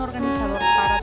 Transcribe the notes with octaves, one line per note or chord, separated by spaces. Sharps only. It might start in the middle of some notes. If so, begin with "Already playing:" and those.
C#4
G#5 A#5